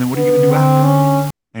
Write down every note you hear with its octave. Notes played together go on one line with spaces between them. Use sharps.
D3 B3
C4
C#4